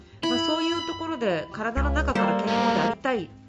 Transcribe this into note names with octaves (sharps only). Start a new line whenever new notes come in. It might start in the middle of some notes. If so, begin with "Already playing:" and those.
E4 B5
C#2
G3 A#3 A4 C5
D2 G#2 A#3